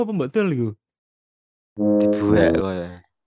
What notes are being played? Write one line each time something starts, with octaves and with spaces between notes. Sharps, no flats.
G#2
E2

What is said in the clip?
apa mbok tol iku? Dibuak kowe.